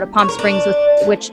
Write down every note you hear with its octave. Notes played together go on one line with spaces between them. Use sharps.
C#5
A#4
D4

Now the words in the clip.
to Palm Springs, with which,